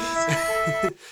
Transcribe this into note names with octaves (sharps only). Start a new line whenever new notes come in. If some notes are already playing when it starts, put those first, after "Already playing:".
Already playing: E4
E5
A4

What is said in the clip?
sense